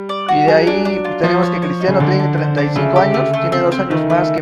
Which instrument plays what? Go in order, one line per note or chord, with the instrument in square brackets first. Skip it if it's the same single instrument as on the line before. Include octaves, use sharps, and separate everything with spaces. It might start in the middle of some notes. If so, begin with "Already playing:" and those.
Already playing: [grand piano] G3
[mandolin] D5
F#4
[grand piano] F#3 [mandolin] G#4
[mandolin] D4
D4
F4
[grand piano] F3 [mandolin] C#5
[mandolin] C#5
C#5
D#4
[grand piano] C#3
[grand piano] D3 [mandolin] D4
[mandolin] D4
C5
D4
[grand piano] C#3 [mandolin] A3
[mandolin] G4
A3
A3
C4
C4
[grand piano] D#3 [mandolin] A3
[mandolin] A3